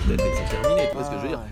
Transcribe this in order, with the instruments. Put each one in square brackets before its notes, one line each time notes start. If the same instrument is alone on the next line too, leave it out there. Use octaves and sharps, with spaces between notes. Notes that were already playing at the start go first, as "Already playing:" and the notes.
[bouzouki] C5
A3
A2
D5
G#4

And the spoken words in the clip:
tête et c'est terminé. Tu vois ce que je veux dire?